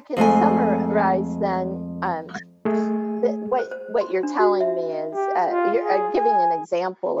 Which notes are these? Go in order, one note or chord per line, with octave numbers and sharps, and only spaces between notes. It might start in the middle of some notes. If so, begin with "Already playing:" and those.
F2 G#3 A3 G#5
A3 G#4
C5
C5
C6
D4
F#4
E5
G4
F4
G#4
G#5